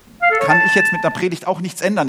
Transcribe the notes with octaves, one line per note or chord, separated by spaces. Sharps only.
F5
A4
C#5
A5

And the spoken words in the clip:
kann ich jetzt mit einer Predigt auch nichts ändern.